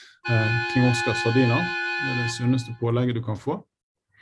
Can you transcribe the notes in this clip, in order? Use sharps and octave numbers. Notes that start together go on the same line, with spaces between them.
F4 G#5 F#6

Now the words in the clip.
eh, King Oscar sardiner. Det er det sunneste pålegget du kan få.